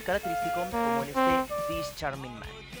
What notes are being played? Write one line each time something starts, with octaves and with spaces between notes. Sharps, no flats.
F5
A#3
C4
D5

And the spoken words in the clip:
característico, como en este This Charming Man.